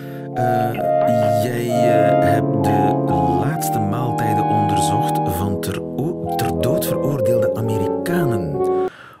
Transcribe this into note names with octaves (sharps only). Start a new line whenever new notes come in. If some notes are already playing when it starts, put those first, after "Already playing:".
Already playing: C#3 F3 A3
E5 F#5
D#5 F5
C#3 F3 A3 C4 E4 D#5 F5
F#5 G#5
F#5 G#5
D#3 G3 A#3 D4 F4 F5 G5
F#5 G#5
E2 B2 G#3
F5 G5
C#5 D#5
C5 D5
F#2 D3 F3 G#3 C#4 A#4 C5
G4 A4
F4
F#4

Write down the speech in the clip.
Uh, jij uh, hebt de laatste maaltijden onderzocht van ter, ter dood veroordeelde Amerikanen.